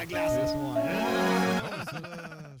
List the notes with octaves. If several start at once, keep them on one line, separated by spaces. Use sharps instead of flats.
D4 D#5
F#3 A#3 C#4 E5 G#5
A#4